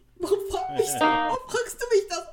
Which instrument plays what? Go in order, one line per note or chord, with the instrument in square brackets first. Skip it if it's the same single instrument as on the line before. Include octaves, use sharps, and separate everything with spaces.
[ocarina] G4
F#5
[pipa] A#3 D#4 [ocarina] F5